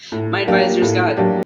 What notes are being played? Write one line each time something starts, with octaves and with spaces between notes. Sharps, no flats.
A2
F#3 A#3 D4 G4
A2
F#3 A#3 D4 G4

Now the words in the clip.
my advisor's got